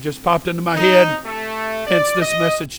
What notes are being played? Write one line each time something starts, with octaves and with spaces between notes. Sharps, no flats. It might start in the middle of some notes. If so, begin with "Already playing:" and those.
D#4
A3
D5
D#5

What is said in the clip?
just popped into my head, hence this message